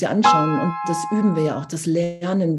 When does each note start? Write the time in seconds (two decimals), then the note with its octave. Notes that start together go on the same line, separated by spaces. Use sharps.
0.24 G#5 C6 E6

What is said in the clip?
ja anschauen und das üben wir ja auch, das lernen